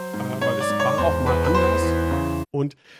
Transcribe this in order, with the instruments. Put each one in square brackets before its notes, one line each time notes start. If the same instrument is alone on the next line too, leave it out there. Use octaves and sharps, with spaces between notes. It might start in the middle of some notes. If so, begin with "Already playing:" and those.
Already playing: [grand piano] F#3 C5
G#2
G#2 C#5
D5
G#2
C#5
E2 C5
E2 B4
B4
E3 C5
E3
C#3